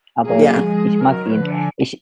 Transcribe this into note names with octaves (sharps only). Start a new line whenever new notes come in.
F#3 A#3 G#4
F3 G#3
D#3 F#3 A#4
C#5
B4
D3 F3
G#5